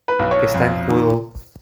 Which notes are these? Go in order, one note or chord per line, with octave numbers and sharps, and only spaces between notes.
B4
B1
C#5
F2
D#3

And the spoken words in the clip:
que está en juego